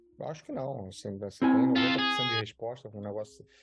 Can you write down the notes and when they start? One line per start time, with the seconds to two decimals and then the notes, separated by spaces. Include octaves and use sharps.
1.42 C4 E4 G#5
1.76 F4 A4
1.99 G#4